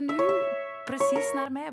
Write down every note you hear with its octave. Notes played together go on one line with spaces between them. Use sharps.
E5
C#5
E5
C#5
A#4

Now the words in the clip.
nu? Precies naar mij.